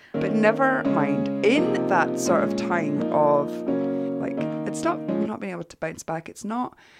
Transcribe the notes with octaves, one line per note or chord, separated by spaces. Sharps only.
D#3 A#3 C#4
C#3 G#3 C#4
C3 F3 A#3 D#4
A#2 G#3 C#4
F3 A#3 D#4
C#3 F#3 A#3 C#4
D#3 A#3 D#4
F3 G#3 C#4